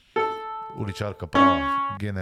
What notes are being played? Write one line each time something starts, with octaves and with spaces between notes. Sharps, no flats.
A4
C#4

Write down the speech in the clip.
Uličarka prava, gene